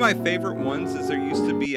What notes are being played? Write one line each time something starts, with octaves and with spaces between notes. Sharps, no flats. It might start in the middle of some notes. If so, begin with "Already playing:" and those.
Already playing: A#2 G3 C4 F#4
E4
F#2 C#3 F#3 A3 F4
F#4
F#4
G4
G2 D3 G3 A#3 D4 G#4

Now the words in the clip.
my favorite ones is there used to be